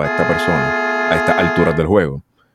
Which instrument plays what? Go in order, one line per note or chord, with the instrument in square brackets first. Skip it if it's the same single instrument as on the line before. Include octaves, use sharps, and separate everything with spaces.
[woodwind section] A3 B3 F4 G#4